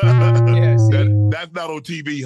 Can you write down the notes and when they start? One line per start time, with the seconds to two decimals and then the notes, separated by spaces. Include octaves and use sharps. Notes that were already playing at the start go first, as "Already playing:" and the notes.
0.03 A#2
0.10 B2
0.18 A#2
0.79 A2
0.91 G#2